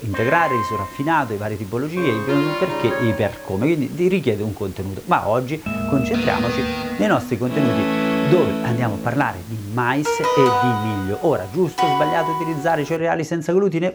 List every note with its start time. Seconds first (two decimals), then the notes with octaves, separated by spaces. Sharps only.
0.13 C4 D#4 C5 C6
1.97 C#3 C5 C#6
2.28 F4 A#5
2.44 G3 C#6
2.69 C#3 G3 D#4
2.90 C#5
5.66 D#2 A2 G#3 A#3 E5
6.15 D#3 B3
7.48 E3 A3 C#4
10.05 A#4
10.24 B4 D#5
10.46 F#5
11.78 F#4 B5